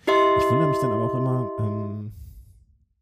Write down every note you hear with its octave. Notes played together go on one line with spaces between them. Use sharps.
E4 G4 D#5 E5 C6